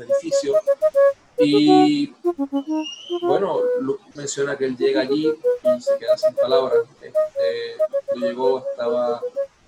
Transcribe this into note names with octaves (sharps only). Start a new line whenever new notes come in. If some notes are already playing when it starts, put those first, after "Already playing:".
C#5
C#5
D#5
C#5
D#5
C#5
B4
G#4
F#4
F4
C#4
C#4
D#4
F4
F4
F#4
B4
G#4
F4
D#4
G#4
A#4
B4
D#5
C#5
D#5
D#5
C#5
B4
A#4
D#5
C#5
D#5
C#5
C#5
C#5
B4
C#5
A#4
A#4
B4
C#5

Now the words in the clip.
edificios. Y bueno, Luke menciona que él llega allí y se queda sin palabras. Este, cuando llegó estaba